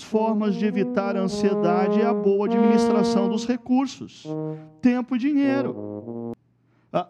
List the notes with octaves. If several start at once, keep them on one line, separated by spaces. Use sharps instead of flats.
G#3
A#3
B3
A#3
G#3
A#3
D#3
B2
G#2
A#2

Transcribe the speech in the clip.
formas de evitar a ansiedade é a boa administração dos recursos, tempo e dinheiro. Ah,